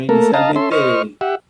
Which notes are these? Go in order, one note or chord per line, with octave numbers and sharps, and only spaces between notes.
A3 A#3 A4 A#4
D#5 F5 A5 A#5
C#4 A4 E5 C6
C5 D#5 C#6 F6
G4 E5 F#5